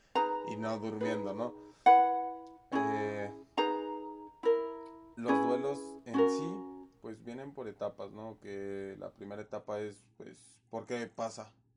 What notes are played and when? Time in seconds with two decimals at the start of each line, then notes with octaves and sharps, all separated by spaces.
0.15 D#4 G#4 B4 A#5
1.01 D#4 G#4 B4
1.86 E4 B4 F#5
2.72 C#4 E4 G#4
3.57 D#4 G#4 B4 A#5
4.43 E4 A#4
5.28 C#4 E4 G#4 B4
6.14 C#4 F#4 A#4